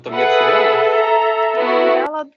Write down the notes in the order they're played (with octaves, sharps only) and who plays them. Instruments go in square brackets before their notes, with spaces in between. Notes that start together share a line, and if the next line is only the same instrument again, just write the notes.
[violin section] G#4 B4 F#5 [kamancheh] A4 E5
[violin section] A#5
B3 E4 F#4